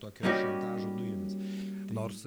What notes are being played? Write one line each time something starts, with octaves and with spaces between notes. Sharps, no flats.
G3 A#3 C#4 D#4 F#4 G4